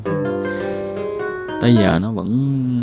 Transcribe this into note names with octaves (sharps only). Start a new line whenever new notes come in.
G2
F4
C5
G3
G#3
F#4
D#4
E4